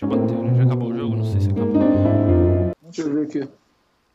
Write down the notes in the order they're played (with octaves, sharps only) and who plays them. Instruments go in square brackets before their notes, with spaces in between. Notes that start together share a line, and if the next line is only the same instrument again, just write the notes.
[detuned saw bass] G#2 [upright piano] C#4
[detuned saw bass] A2 [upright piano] A#3 C4
[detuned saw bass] A#2
B2
C3
B2
A#2
A#2
A2
G2
[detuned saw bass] G#2 [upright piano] A#3
[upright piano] D#4
C4 D4
[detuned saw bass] G2
[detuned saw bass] G#2 [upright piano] D4 E4
[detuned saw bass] F2 [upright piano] D#4 F4
[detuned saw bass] F#2